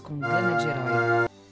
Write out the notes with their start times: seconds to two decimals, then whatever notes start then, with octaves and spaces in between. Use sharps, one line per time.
0.22 A#2 F5
0.53 A#2
0.84 A#2 F5